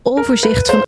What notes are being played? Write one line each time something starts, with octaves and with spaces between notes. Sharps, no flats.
A#4
B4
C5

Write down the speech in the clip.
overzicht van